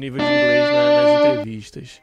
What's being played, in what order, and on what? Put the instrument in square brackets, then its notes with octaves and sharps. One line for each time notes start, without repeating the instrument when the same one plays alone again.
[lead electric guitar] D4